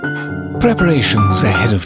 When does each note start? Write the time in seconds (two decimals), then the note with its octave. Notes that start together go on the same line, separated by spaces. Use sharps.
0.03 D3 F#6
0.28 F#2
0.54 D3
0.79 D3 F6
1.05 F#2
1.17 D6
1.30 F#3
1.55 F6